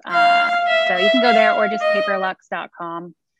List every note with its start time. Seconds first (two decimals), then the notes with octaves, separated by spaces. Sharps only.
0.11 F5
0.67 E5
0.96 E5
1.24 F5
1.81 D#5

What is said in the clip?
uh, so you can go there or just paperluxe.com